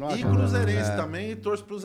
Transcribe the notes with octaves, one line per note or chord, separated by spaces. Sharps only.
G2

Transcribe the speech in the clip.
não acha? E André? cruzeirense também e torço pros